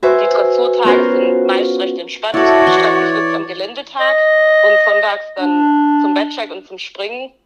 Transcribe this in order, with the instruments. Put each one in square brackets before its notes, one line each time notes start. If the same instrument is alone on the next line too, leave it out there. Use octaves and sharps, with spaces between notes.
[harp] F#4 B4 C5 E5 G#5
B3 C#4 F4 F#4 A#4 C5
[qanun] E4 A4 [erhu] F#4 [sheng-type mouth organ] C#5 D5
[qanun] E3 C6 C#6
[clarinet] D#5
D4